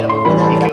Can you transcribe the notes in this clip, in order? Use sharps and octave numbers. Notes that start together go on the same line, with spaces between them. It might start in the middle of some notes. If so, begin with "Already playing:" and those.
Already playing: A2
C6
E3 G3 B5
A5